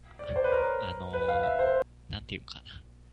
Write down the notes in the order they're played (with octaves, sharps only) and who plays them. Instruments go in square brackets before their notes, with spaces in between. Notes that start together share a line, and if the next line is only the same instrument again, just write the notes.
[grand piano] D5
C#5
C5
B4
A#4
B4
F5
E5
C5